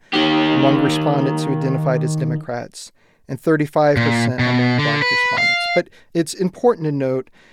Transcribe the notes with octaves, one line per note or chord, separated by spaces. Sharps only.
D#3 G4
A#2
B2
D3
B4
F5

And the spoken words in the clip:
among respondents who identified as Democrats and 35% among black respondents. But it's important to note